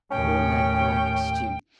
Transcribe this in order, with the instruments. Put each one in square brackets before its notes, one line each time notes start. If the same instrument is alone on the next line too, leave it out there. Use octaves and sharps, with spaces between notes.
[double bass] D#2 A2 [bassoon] C#4 [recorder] G5